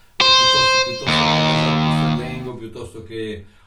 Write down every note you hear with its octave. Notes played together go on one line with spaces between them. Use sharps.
C5
D#2